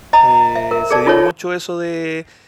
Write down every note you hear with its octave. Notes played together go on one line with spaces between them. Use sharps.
D#5 A#5
E5
A#4
G#4 A4 D5 A5
D#4 F4 A4 C#5